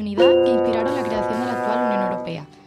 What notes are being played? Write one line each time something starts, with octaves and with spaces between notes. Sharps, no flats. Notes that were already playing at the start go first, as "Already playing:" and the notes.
B2 F4 C5 F7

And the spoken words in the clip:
unidad que inspiraron la creación de la actual Unión Europea,